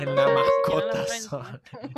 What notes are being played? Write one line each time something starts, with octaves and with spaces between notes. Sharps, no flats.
C5
C#5
A#4
C6
C#5